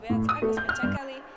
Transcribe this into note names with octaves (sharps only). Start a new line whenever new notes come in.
A2
D#6
A3
G6
F6
G2